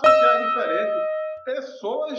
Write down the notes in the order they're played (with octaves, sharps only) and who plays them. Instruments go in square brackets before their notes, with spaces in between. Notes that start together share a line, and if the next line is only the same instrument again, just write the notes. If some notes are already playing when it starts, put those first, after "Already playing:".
[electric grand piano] D#5 E6